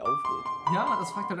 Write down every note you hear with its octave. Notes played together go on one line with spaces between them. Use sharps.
D6
C6
C6
B5
C6